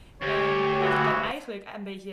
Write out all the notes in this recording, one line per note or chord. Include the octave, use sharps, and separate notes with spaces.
D2 G4 C#5
B1 C#3 E3 F#4